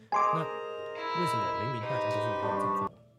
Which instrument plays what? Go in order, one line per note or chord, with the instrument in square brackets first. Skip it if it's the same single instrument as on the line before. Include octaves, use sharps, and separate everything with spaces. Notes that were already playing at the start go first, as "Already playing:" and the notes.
[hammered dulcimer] G#4 D#5 [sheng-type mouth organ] A#4 C5 A#5 [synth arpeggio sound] G#5 C6 D6
[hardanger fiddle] E4
[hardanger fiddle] D#4 [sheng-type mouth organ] G4 B4 C5
[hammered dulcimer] G2 D4 C#6